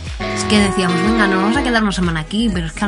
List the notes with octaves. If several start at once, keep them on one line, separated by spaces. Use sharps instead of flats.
G#2 F#4 E5
A#3 E4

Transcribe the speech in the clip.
es que decíamos, venga, no vamos a quedar una semana aquí, pero es que a